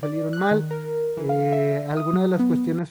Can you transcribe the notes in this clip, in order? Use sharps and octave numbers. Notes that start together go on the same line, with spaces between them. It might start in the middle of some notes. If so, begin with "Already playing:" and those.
D5
F#6
D#3
A#4
E3
F5
E5
D#6
F#3
B3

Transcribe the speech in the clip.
salieron mal. Eh, alguna de las cuestiones